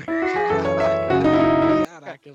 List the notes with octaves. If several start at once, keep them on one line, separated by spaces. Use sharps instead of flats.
E4
F#4
G#4
F#2 E3 A4
C#5
E5
F#2 C#3 F#3 F#4
D#4
E4
D#4
E4
F#3 D#4